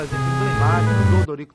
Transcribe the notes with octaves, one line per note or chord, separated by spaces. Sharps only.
C3 G#4
G#1 A2 A3
F#2 G3 B4